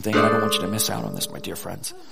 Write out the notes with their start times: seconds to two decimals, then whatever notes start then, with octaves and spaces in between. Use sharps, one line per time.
0.13 G#3 D4 G#4 A4 C5 D5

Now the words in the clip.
thing and I don't want you to miss out on this, my dear friends.